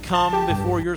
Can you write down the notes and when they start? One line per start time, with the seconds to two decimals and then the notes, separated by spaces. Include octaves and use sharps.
0.14 A5
0.33 G4
0.50 G2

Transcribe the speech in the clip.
come before your